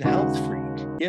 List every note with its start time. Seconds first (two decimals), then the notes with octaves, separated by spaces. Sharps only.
0.04 D#2 C#3 G#3 D#4 F#4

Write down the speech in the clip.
health freak you